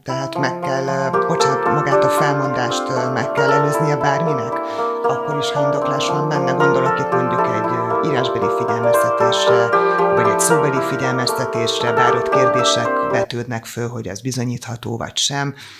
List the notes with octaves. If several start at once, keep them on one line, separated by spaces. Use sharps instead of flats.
E4
F3
F3
F3
A#3 G4
A#3 A4
F4 A4
D4 G4
F4
F4
C4
A3
A3
A#4
A3 A4
E4
E4
A#3
E4
A#3
A#3
A#3
D4
C4
F3
F3
F4 A#4
F3 A4
F3 G4
E4 A4
E4
A#3
F4
A#3
A#3
D5
E4 C5
G3 A4
G3 A#4
F3 G4
F3 G4
A4
E4 G4
A#3 A#4
E4
A#3
A3
A3
A3
A#4
A4
A#3 G4
D4 G4
A#3 E5
C4 C5
G3